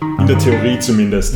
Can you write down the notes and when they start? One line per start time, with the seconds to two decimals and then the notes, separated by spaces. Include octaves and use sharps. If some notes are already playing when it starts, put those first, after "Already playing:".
0.02 D#3
0.19 G2
0.35 D#3
0.52 D4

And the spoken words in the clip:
in der Theorie zumindest